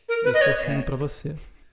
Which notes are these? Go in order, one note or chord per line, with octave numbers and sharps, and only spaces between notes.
A#4
B4
D#5
C#5